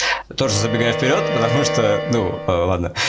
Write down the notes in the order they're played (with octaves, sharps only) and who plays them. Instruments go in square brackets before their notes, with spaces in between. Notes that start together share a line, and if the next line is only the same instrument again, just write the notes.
[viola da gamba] D#3 B3 D5